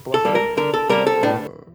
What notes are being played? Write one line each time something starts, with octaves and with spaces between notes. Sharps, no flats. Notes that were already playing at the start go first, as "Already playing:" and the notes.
A4
G3 A#3
A#4
D3 A#4
A4
G3 A#3 A#4
A4
A2 D4